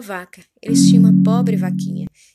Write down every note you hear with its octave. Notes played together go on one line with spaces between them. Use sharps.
D3 F#3 A#3 C#4